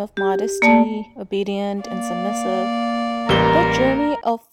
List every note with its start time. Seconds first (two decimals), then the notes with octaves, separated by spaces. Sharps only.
0.17 G4
0.62 A#3 D5 A5
1.84 A#3 D5 F5
3.29 A1 G3 A#4 G7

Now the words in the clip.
of modesty, obedient and submissive. That journey of